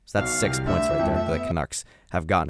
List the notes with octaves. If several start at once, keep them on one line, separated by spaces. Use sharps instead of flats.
B1 B2 F5
C2 C3
D2 D3 E5
E3
F2 F3
A3 E5
B3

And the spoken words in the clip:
So that's 6 points right there that the Canucks have gotten.